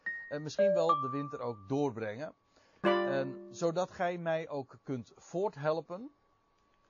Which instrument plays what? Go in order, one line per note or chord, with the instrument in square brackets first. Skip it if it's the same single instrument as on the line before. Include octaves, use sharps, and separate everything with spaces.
[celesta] A#6
D5
D6
[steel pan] G3 F4 D5 B5